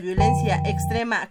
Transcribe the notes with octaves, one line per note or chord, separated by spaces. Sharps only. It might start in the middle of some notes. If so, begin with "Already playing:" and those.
F2 D3 G5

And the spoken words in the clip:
violencia extrema